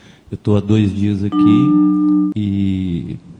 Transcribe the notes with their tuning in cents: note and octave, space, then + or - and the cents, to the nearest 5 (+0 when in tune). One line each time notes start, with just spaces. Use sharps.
F#3 +0 D4 +35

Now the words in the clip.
Eu estou há dois dias aqui e